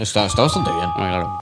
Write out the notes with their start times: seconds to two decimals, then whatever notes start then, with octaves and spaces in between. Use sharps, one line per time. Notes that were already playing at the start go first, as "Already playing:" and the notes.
0.18 A5
0.30 D6
0.42 D#6
0.53 G#5
0.65 D6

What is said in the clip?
Está, está bastante bien. Bueno, claro.